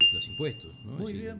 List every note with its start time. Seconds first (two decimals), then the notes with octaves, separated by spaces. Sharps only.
0.01 F7